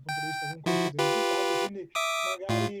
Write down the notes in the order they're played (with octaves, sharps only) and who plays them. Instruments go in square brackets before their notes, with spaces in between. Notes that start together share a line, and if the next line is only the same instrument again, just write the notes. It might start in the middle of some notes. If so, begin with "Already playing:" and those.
[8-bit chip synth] G5
F3 E4 F#4
F4 G4 B4
E5 D6 D#6
A2 F4